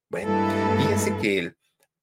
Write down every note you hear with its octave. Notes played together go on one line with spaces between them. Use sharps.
G2 G#3 A#3 E4 A4 B4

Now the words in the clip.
Bueno, fíjense que él,